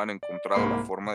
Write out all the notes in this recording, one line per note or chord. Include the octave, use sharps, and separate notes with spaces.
D5
C2 G#2 A#3 B5 C7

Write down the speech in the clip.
han encontrado la forma